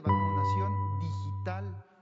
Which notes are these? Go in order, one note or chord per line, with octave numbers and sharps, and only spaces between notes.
G2 B5